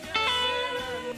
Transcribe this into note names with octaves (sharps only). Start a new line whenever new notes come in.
A4
B4